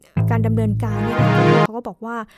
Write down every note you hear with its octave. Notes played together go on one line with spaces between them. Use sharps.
A1 A2 E3
D#3 G#3 F4
A#2 D3 F#3